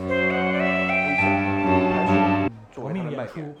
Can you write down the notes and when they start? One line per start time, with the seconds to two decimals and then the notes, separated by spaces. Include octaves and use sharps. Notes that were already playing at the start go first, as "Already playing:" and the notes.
Already playing: F#2
0.09 C5
0.31 F#5
0.53 D5
0.60 E5
0.89 G5
1.19 G2 A5
1.63 F#2
2.07 G2